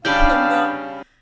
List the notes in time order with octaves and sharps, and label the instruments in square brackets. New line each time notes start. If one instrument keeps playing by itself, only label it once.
[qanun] C#3 G3 D5 [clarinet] D4 [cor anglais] F5 [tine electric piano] B5 G6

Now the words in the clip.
Cuando